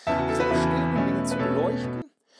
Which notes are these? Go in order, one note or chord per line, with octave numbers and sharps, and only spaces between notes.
E2 C#3 E3 E5 A5
F#4
A4
F#4 B4
E2 C#3 E3 B4 E5
B2 A3 C#4
B4
B2 A3 C#4 A4 C#5
B2